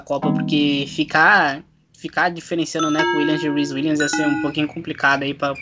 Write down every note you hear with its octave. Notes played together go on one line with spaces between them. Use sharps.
D#3 G3 B3 C4 D#4
E6
F4
F#6
D#4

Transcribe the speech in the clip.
Copa, porque ficar ficar diferenciando o Neco Williams e Reese Williams ia ser um pouquinho complicado aí para